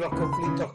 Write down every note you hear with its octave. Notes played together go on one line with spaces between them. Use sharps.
D#2 C#3 E3 B5
C6
B5
C#3 E3 B5